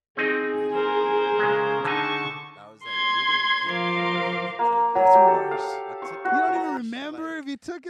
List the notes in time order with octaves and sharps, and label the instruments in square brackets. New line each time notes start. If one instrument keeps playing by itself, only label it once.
[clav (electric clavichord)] C4 D#4 [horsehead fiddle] G#4
[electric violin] A#4 C5
[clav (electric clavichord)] C#3 G#3
[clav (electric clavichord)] D3 D#4 [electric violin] A5 C#6
[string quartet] C6 G#6
F3 A#4 C5 F5 C6 D6
[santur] A#3
F#3
G4
A4
F5
C#6
F#4
A#5